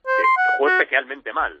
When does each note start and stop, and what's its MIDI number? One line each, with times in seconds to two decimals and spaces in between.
0.07 0.21 72
0.24 0.35 84
0.37 0.55 78
0.66 0.80 66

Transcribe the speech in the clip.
eh, jugó especialmente mal.